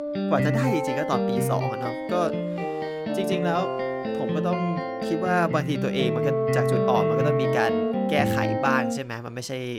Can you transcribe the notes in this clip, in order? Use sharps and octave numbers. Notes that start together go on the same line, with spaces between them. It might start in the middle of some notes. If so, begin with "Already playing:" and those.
Already playing: D4
G3
C3
C4 A4
D4
G3 A#3
C3
C4 G4
D#4
A3 D4
F3
D#3 G4
D#4
D3 A3
F3
C3 F4
C4
A2 A3
F3
A2 F4
C4
A3
F3
C3
G3
D#3 A3
C3
C3
G3
D#3
C3
D#4
A#3
G3 C4
A2
D#4
A#3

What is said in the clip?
กว่าจะได้จริงๆก็ตอนปี2เนาะก็ จริง ๆแล้วผมก็ต้องคิดว่าบางทีตัวเองมันก็จากจุดอ่อนมันก็ต้องมีการแก้ไขบ้างใช่ไหมมันไม่ใช่